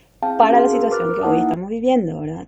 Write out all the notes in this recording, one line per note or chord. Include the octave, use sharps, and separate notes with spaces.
C4 E4 G#4 F5 G5 A5
C#4 A5
F#4 G#4 A#4 F5 C6
A#4
A#4 B4 D6 F6 F#6 A6
A#3 D#4 E4 F#5 A5 D#6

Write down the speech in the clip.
para la situación que hoy estamos viviendo, ¿verdad?